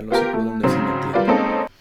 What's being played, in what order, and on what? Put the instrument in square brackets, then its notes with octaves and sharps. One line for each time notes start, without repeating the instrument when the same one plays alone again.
[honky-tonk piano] B3 F4 G4 A#4
A3
G#2 C#3 F#3 C4
G3 F4 A#4 B4 D5
G#3 A#3 C4 C#4 D#4 A4